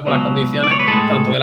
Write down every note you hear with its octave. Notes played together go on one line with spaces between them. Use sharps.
C#2 B2 F#3
D5
C#5
B4
A2 G#3 A4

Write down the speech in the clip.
por las condiciones, tanto del